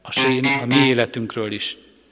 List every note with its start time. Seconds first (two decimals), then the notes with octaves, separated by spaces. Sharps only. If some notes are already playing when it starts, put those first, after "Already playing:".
0.18 C3
0.45 C#3
0.72 C3